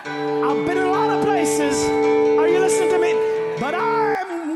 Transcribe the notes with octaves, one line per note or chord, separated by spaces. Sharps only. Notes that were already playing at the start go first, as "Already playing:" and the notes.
D3 G4 B4
D4
A3 A4
G2
D3 G4
D4
A3
G2
G4
B2 A4
E4 A4 D5
B3
E2
B2 A4 D5
E4
B3
E2
A3
D3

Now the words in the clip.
I've been in a lot of places. Are you listening to me? But I'm